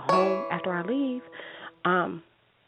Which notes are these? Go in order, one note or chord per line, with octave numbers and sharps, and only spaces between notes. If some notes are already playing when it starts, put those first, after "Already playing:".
E3 C#5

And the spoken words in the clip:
home after I leave. Um,